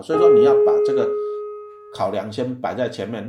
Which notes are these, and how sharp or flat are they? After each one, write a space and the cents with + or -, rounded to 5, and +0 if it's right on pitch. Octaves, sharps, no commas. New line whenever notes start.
G#4 +10